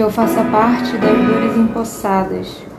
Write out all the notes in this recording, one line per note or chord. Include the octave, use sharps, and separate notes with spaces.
C#3 F#3 B3 E4
E2
C#3 F#3 B3 E4